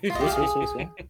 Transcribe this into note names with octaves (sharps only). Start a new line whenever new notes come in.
F4
D#5
G4
F5
G#4